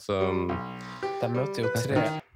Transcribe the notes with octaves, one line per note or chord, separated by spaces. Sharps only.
G3
B1
G4
G3
B4
D#3